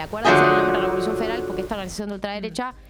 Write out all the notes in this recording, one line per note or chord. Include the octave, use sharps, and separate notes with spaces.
D3 F3 F#3 A3 D#4 G#4